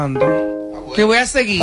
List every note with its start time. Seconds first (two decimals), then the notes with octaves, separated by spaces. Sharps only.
0.15 G#4
0.21 C5
0.27 D#4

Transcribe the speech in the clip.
Amedrentando. Que voy a seguir.